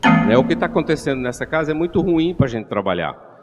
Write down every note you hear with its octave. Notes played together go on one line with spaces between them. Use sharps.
E3 G#3 A#3 C4 A#5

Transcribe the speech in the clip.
Né? O que está acontecendo nessa casa é muito ruim para a gente trabalhar.